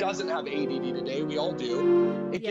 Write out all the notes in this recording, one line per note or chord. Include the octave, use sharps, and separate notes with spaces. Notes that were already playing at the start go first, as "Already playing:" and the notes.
Already playing: F#3 A#3 C#4
F#4
D3 F3 G#3 B3 G4
D#3 F#3 B3
D3 G3 A#3 F4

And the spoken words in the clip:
doesn't have ADD today? We all do. It Yeah.